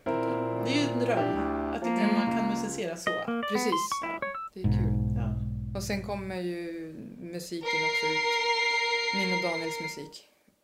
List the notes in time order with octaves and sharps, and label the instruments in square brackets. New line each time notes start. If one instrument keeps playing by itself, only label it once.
[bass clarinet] A#2 [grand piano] C4 E4 A#4
[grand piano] D4 E4 G4
[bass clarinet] D2
[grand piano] F3 [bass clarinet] A#3
[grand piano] C#2
[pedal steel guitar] D#5
A#3
D5
B3
C6
C#6
E4
C#5
E6
[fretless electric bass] B1 G#2
[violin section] A#4 C7